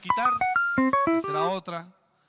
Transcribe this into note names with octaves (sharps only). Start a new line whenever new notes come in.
B5
D#6
F#5
F6
C4
C#5
E4
G4